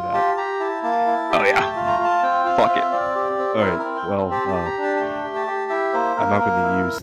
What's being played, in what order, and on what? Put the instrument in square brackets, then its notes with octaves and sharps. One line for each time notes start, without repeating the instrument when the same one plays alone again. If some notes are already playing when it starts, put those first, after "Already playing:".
Already playing: [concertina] F4
G4 A5
G4 A#5
E4 A5
A#3 A5
E4
G4
A3 G5
A5
F4
A#5
F4
A5
C4 G5
F4 F5
C4 E5
C4 D5
G4
C4
E4 A#4
A#4
C4
G5
C4
G4 A5
A5
G4
A#5
D4
A5
A5
A3 G5
G4
A5
G4
E4 E5
A#3 C5
A#3 A#4
A#3
E4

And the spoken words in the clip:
that. oh yeah. Fuck it. All right. Well, uh, I'm not going to use